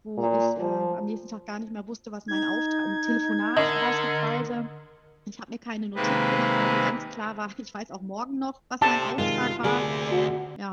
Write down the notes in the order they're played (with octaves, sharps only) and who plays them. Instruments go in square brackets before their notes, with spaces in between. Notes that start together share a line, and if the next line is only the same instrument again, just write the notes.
[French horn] A#2
F3
[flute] D#4 [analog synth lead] G#6
[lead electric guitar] D3 [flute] A#4 [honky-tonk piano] D#5
[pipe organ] C3 D#3 G#3 A#3 C4 B4
[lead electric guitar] G4 C5 [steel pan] A5
[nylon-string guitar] C3 D#3 G#3 [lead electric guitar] F4
[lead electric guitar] D2 D5 [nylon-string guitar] C3 A#3 G#4
[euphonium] F#4